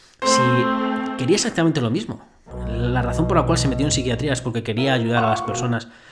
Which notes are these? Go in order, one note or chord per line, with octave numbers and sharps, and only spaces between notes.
A3 C4 C5
B1 B2
E4 A#4 E5
F4 F#5 C#6
B2 A#3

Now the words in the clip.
si quería exactamente lo mismo, la razón por la cual se metió en psiquiatría es porque quería ayudar a las personas